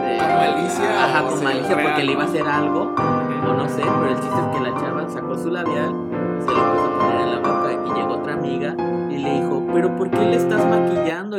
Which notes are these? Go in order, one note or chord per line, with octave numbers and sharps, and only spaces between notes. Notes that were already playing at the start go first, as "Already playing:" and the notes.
Already playing: G3 C4 F4 G5
G5
G3 C4 F4 F5
G3 C4 F4
G3 D4 F4
G3 D4 F4 G5
G3 D4 F4 D6
D6
G3 D4 F4 C6
C3 D#3 G#3 B3 D6
C3 D#3 G#3 B3
D6
C3 D#3 G#3 B3 C6
C3 D#3 G#3 B3 B5
C6
D3 F3 B3 D6
D3 F3 B3
D3 F3 B3 C6
D3 F3 B3
D6
D3 G#3 C4 F4 C6
C6
D3 G#3 C4 F4 C6
D3 G#3 C4 F4 D6
D3 G#3 C4 F4 C6
F3 B3 F4
F3 B3 F4 G#5
F3 B3 F4 G5
F3 B3 F4
C3 F3 C4 F4
C3 F3 C4 F4 D#5
D#5